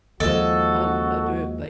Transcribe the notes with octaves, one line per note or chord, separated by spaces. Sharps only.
D#2 F3 G#3 F#4 A4